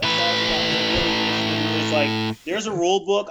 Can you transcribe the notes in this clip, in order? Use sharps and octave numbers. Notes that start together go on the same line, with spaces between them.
A2 B4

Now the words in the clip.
That's all it's about. There really is literally. It's like there's a rule book.